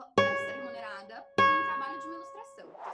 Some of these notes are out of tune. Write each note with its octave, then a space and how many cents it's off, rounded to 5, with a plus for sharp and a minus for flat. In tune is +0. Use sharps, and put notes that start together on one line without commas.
C#5 +5
C#5 -15